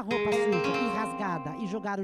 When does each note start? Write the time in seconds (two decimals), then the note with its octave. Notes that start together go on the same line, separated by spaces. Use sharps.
0.11 G#3
0.32 A#3
0.52 C4
0.64 C#4
0.74 C4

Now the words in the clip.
roupa suja e rasgada e jogaram